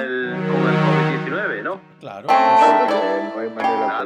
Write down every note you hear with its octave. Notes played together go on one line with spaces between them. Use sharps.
D#3 F#3
A3 C4 C#4
G#3 D4 A#4 E5
E4 D5
C#3 G4